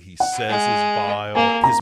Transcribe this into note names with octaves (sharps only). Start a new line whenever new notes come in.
F#5
G#3
A#3 G#5
A#5